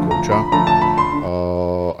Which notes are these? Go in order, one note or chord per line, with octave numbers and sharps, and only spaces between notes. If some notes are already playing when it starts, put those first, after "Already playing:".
Already playing: D3 F3 A3
A#5
B5
D3 F3 A3 A#5
A5
B5
C6
D3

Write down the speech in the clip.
kouča a